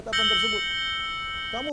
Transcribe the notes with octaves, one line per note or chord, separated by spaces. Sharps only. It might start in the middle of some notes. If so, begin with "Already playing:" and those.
E6 G6 A#6 C#7 F#7 G7